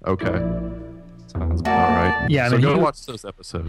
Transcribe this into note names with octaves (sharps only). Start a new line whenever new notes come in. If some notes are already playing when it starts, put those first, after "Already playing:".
A#1 E4 D5
E2
A3 A#3 F#4 D5 A5